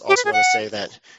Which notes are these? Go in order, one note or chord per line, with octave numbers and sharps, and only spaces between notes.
G4
B4
G#4
F#5